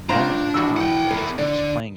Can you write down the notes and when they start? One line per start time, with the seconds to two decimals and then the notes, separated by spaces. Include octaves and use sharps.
0.09 C#2 D4 F4 C5 A#5
0.54 A#1 E3 F#4 E6
0.77 F#5 G5
1.11 E2 E3 A#4
1.38 D3 D5